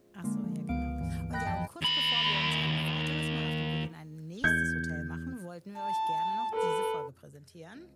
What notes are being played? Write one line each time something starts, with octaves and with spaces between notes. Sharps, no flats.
D3 G#3 A#3
D3 F3
C#2 B3 F5 D7
G2 E3
D#5 G5 B5 F#6 A#6 D7
G#1 F#2 F3 G#4 G5 A5
D#2 B5
E2 G6 G#6 C#7
A5
A4 B4